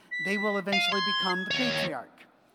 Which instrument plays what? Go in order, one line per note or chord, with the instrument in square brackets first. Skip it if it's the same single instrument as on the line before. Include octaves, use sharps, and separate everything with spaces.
[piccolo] B6
[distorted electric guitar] F5 [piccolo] D#7
[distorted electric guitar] C6 [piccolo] G#6
[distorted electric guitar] D#2 C#5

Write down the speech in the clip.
They will eventually become the patriarch.